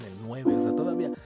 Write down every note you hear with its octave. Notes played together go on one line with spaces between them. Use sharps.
B3 D4 F4